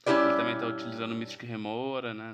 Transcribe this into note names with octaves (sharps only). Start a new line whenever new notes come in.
G2 C#4 E4 G4 B4 D5